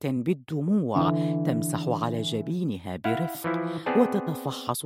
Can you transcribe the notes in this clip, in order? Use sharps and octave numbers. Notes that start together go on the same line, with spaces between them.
D3 E3
E4 F5 F#5
E3 F3 E4
B3 C4 G#4 D5 A5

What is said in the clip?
بالدموع تمسح على جبينها برفق وتتفحص